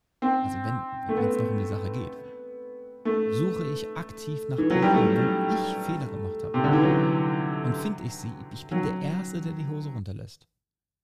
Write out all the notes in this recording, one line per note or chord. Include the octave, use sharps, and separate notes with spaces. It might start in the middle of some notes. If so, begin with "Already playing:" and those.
C4
A3
B3
A3
E3
F#3
G3
A3
C3
D3
E3
F#3
F#3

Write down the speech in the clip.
also wenn wenn es noch um die Sache geht, suche ich aktiv nach Punkten, wo ich Fehler gemacht habe. Und finde ich sie, ich bin der Erste, der die Hose runterlässt.